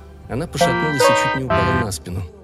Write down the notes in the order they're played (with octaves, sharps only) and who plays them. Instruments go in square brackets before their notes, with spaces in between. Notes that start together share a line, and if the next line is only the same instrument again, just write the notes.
[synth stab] F3 [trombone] A#3 [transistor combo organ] G5 B5
[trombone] D#4 [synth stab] B4 C#5
[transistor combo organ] E2 G2 G4 [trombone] F3 [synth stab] E5